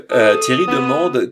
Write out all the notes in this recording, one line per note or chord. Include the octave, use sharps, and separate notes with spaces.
A4 D#6
B3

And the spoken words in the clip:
euh, Thierry demande